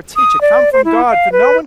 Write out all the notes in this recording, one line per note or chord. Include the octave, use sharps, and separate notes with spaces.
D#6
D5
C5
E4
F5
B4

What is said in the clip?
a teacher, come from God, for no one